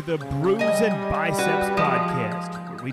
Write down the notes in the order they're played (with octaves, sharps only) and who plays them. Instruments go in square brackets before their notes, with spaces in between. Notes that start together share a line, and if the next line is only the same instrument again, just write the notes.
[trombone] C#3
[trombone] G3 [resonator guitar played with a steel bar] D#5 G#5
[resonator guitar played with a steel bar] F#4 B4
F3 G#3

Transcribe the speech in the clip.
the Brews and Biceps podcast, where we